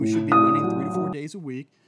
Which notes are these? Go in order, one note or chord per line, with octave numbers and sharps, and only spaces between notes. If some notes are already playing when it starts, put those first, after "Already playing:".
A2
A2 D#6
F#3
F#3